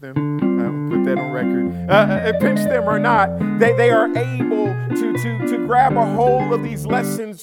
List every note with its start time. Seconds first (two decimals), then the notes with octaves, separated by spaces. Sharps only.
0.16 D3
0.42 G3 C4 F4
0.66 D3
0.91 G3 C4 F4
1.16 D3 F5
1.41 G3 C4 F4
1.66 F2
1.91 D3 G#3 B3
2.16 F2 D#5
2.33 D5
2.41 D3 G#3 B3 C5
2.56 D#5
2.65 F2 D5
2.90 D3 G#3 B3
3.15 F2
3.40 D3 G#3 B3
3.65 B2 C5
3.90 B3 D4 F4
4.15 B2 B4
4.40 B3 D4 F4 G#4
4.65 B2 G#4
4.90 B3 D4 F4
5.15 B2 B4
5.40 B3 D4 F4
5.65 D2
5.90 D3 G3 B3
6.15 D2
6.27 G4
6.39 D3 G3 B3 G#4
6.52 B4
6.65 D2
6.90 D3 G3 B3